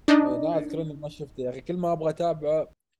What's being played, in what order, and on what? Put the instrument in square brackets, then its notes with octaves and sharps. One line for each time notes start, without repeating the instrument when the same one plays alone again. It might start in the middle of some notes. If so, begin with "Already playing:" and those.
[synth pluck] D4 D#4 D5 D#5